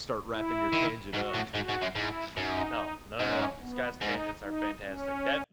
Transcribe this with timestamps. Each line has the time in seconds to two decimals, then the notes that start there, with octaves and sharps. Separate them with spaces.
0.31 E4
0.73 D#3
1.13 G#2 F#4
1.34 A2
1.54 G#2 F#4
1.68 G#2
1.82 F#2
1.95 G#2 E4
2.36 F#2 D#4
3.19 G#2 C#4
3.60 B3
4.02 G#2 D#4
4.42 D#4
4.84 C#4